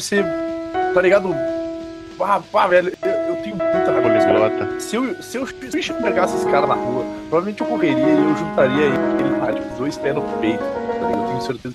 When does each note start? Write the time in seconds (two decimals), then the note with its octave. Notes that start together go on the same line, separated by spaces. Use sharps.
0.17 E4 E5
0.74 F#4 F#5
1.32 E4 E5
3.03 E4 E5
3.60 E4 E5
3.74 F#4 F#5
3.89 E4 E5
4.03 E4 E5
4.17 F#4 F#5
5.89 E4 E5
6.03 A#3 A#4
6.17 G#3 G#4
6.31 F#3 F#4
6.46 G#3 G#4
6.74 D#4
7.60 D#4
7.75 D#4
7.89 D#4
8.03 F#3 F#4
8.18 G#3 G#4
8.60 G#3 G#4
8.74 F#3 F#4
8.89 E3 E4
9.03 D#4
9.18 C#4
9.32 D#4
9.51 C#4
9.70 D#4
9.89 D#4
10.03 A#3 A#4
10.17 G#3 G#4
10.32 A#3 A#4
10.46 B3 B4
10.61 C#4 C#5
10.74 A#3 A#4
10.89 A#3 A#4
11.03 A#3 A#4
11.22 F#3 F#4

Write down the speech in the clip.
ser, tá ligado? Pá, pá, velho, eu, eu tenho muita raiva. Poliglota. Se eu, se eu se eu enxergasse esse cara na rua, provavelmente eu correria e eu juntaria ele, ah, tipo, dois pés no peito. Tá ligado? Eu tenho certeza